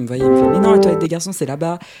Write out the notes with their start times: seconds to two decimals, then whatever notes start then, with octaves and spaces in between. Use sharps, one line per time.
0.20 C4 G4
0.42 A4
0.52 G3
0.63 G4
0.84 A4